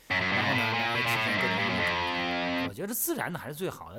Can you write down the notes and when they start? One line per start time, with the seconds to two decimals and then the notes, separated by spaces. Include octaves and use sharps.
0.11 F#2
0.21 F#2
0.32 G2
0.38 A2
0.42 G#2
0.52 A2
0.74 A#2
0.95 B2
1.06 A#2
1.16 A2
1.27 G#2
1.38 F#2
1.58 G2
1.69 F#2
1.79 F2